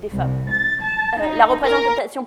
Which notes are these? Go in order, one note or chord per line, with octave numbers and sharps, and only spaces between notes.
C2
A6
A5
D#4
A#4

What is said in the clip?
des femmes. Euh, la représentation